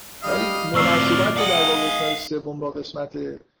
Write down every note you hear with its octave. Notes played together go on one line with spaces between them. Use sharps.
G3 D4 D#5 F5 D#6
A2 F3 C4 A#4 D5 C#6 E6 C7
G#3 B3 G#4 D#5 F5 F#5